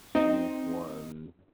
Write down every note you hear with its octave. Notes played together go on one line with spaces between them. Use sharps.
C4 D#4